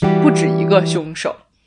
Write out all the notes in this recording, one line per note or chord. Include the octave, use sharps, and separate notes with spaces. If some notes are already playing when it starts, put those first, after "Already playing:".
E3 G3 F#4 G4